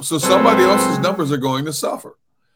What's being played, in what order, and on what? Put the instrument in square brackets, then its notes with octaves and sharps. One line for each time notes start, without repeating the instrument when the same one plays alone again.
[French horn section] A#2 C4 [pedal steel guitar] F#3 G#3 [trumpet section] A4 B4 C5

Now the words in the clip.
So somebody else's numbers are going to suffer.